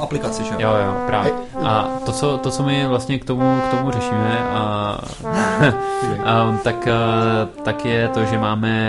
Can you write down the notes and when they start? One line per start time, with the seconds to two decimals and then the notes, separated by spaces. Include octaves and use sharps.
0.15 A3
0.61 B3
1.55 C4
2.01 C4
3.39 C4
3.86 B3
5.25 A3
5.72 G4
6.18 G4
6.65 F4
7.57 D4
8.03 C4